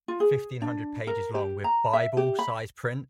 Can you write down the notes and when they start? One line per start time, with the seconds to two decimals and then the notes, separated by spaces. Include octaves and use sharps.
0.08 F4
0.20 G#4
0.62 D4
1.07 A#4
1.35 G4
1.64 A#5
1.93 E5
2.17 G4
2.39 B5